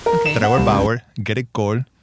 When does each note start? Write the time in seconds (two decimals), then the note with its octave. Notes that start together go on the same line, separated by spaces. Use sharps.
0.06 A#4
0.26 E7
0.43 F#5
0.57 C2
0.70 C#2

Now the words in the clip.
Trevor Bauer, Gerrit Cole,